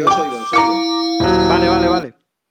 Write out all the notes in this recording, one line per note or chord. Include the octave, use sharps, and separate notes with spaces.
G5 D6
E4 F5 A#5 D6 C#7
D#1 F#3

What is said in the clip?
yo os oigo, os oigo. Vale, vale, vale.